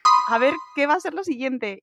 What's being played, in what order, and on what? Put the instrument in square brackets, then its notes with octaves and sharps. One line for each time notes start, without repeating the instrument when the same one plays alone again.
[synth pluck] B5 C6 D#6